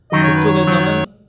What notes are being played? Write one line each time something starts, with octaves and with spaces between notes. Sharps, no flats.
F#2 D#3 F#3 D#5
C#5
B4
C#5
F#2 D#3 F#3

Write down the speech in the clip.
북쪽에서는